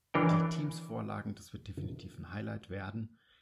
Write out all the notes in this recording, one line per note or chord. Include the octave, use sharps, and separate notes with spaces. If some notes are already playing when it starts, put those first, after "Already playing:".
E3 D4 A#4 C#5 G5